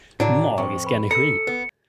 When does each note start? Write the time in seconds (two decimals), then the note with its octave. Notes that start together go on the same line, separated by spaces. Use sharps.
0.20 A2 D3 F#3 D4 F#5 A#5 D6
0.58 F2 C5 C#6
0.84 B4 B5
1.11 A4 A#5 E6 C#7
1.47 B3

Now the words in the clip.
magiska energi.